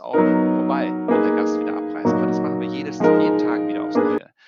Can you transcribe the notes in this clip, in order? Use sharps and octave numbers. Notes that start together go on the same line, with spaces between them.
F#3 B3 D#4 A#4
A#3 D#4 G#4 B4
A#2 F#3 A#3 D#4 F#4
F3 G#3 D#4 A#4
A#3 D4 G#4 B4